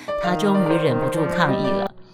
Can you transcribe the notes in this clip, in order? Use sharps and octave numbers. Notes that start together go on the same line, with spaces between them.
D5
D#3 F5
D#5
D5
A#4
C5
D#3 C5
C5
F3 D5
D5
G3 D#5
D5